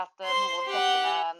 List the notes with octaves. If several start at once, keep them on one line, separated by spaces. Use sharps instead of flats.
C5 C6
G4 F#5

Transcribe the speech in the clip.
at eh, noen setter ned,